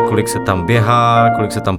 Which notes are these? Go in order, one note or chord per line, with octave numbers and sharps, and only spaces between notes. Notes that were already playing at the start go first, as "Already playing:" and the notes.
Already playing: A#2 A#4 A#5
A#2
C4
G#3
D4 D5 D6
A#3
A#3 F5 F6
D4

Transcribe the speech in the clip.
kolik se tam běhá, kolik se tam